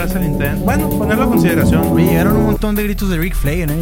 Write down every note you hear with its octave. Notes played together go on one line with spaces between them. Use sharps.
F#3
D3
G1
G2
F#3
D3
E1
D2
B3
E3
G1
F#2
E2
E3
E2
C#3
E4